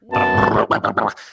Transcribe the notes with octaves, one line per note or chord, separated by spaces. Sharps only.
F#2 F#3 B3 A5